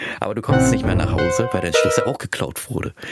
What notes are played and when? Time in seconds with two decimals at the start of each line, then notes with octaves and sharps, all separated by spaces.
0.49 A1 C3 C4 F#5 F#6
0.83 G1 F2 A2
1.18 C5 F#5
1.74 A#4 B4 D#5 E6